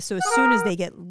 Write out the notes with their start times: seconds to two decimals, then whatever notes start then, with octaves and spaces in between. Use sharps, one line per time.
0.20 F#5
0.26 G#4
0.31 A#4